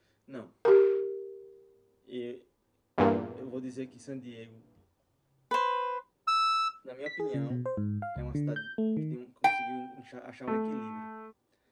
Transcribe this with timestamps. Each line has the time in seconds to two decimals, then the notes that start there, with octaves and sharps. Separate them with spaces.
0.65 G4 A#4
2.98 E2 G2 A#2
5.51 B4 C5
6.28 E6
7.06 B6
7.20 G#4
7.34 C#3
7.50 B2
7.66 C5
7.77 G#2
8.02 F5
8.16 C#2
8.35 D3
8.56 G6
8.78 A3
8.97 D#3
9.44 G5
10.47 A3